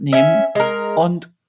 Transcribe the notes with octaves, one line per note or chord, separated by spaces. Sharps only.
C#4 E5
G#3 A#4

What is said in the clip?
nehmen und